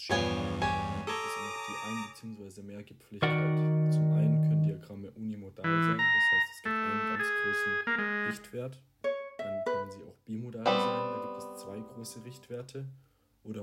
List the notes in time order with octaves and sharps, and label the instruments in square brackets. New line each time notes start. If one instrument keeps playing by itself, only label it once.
[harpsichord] A#1 B3 F5 [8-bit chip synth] E2 G2 [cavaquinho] G4 C#5 G#5
[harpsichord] G4 [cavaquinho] C#5 [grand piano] G#5
[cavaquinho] A4 C#5 [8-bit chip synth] A#5 D6 D#6
[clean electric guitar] D#3 F#4 A#4 D5 F#5
[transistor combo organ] E3
A#5
A3
G#4
A#3
G#3
[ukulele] C#5
E5
B4
[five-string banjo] G3 B3 C4